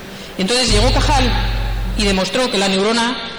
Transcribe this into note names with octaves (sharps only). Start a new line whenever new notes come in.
F#1 A2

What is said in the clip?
Entonces llegó Cajal y demostró que la neurona